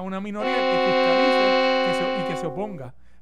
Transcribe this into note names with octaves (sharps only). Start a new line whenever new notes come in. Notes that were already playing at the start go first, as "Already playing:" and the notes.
C4 F#4